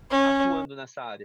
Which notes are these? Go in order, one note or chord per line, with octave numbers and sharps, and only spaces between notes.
C#4